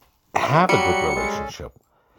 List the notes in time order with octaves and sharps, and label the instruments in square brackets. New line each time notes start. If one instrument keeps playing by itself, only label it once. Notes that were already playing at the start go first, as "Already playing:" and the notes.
[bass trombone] A#1
[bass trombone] F#3 [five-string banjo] G3 [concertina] F#4 B5 [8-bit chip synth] C#7
[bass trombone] G#3 [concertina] C#4 A4